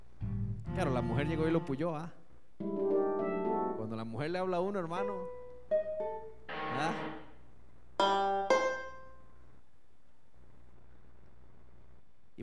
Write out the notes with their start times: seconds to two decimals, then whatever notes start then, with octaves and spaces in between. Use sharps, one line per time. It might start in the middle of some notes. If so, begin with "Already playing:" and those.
0.21 G1 A2 G3
0.67 D#2 B2 F3
2.60 G3 G#3 E4
2.76 D4 G4
2.90 D4 D#4 G4 A#4 D5
3.19 F#3 A3 D4 E5
3.45 G#3 B3 E4 F#4 A4
4.96 B4
5.71 D#5
6.00 A4
6.49 D2 D#3
8.00 G3
8.50 C5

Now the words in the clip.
Claro, la mujer llegó y lo puyó. ¿ah? Cuando la mujer le habla a uno, hermano, ¿ah? Y